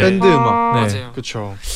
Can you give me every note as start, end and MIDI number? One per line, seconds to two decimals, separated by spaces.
0.21 0.83 58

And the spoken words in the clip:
밴드 음악. 네. 맞아요. 그렇죠.